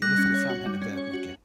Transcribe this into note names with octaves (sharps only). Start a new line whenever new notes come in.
G3 F#6 A#6
C#4
C#5
F#4
G3
C#4
C#5
F#4